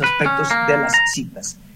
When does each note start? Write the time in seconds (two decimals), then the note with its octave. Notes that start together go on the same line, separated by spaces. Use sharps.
0.04 B4
0.26 C#4
0.51 A#3
0.94 A#5